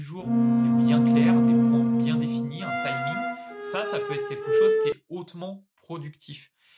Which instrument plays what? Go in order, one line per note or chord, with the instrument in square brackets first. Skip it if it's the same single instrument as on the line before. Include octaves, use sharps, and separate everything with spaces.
[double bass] C3 A#3
[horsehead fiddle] B3 F5
G#4
A4